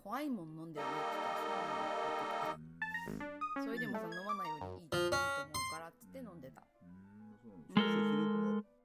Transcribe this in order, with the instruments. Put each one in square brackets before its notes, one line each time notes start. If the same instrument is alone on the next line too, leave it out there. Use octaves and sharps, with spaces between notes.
[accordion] G3 A#3 D#4 A4 D#5
[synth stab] A5
A#5
G#1
D4
D#6
C#4
A6
A3
G#6
D6
A#5
F#2
[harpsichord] F3
C#4
C6
[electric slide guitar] G#3 A4 A#4